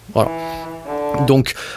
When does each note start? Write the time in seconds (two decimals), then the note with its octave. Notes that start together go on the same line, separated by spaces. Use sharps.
0.22 E3
0.85 D3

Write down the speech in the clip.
Voilà. Donc,